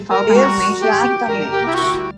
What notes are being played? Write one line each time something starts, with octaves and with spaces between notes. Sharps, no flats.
A#4
G4
F#4
G4
A#4
G4
E4
F#4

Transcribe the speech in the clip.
falta realmente é Exatamente.